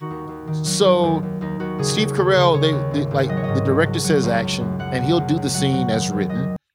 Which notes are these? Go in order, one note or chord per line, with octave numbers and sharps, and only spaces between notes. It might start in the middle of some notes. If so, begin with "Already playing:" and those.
Already playing: D#3 D#4 F#4
D#2
D#2
D#3
F#3
F#3
D#2
D#2
D#2 D#4
D#2 F#4
C#3 G#4
C#3
D#2
C#3
C#3 C#5
D#2
G#1
G#1
F#3 D#5
C#5
G#2 D#5
C#2
F#3
F#3 C#5
C#2
F#2
F#2
F#2 F#5
C#3
C#2
C#2
F#3 F#5
F#3
D#2
D#2
F#3 D#5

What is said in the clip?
so Steve Carell, they, they like the director says action, and he'll do the scene as written,